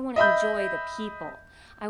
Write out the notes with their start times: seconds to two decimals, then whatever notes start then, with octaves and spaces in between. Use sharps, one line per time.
0.16 D#5 E5 B5 G6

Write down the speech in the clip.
want to enjoy the people. I